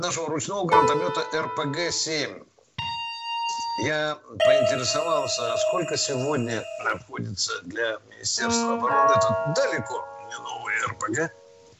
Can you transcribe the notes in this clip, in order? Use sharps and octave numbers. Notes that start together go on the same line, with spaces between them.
A4 B4
A#5
D#5 E5 F7
A#3
A#4 C#5 E5 G#5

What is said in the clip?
нашего ручного гранатомета РПГ-7. Я поинтересовался, сколько сегодня находится для Министерства обороны. Это далеко не новый РПГ.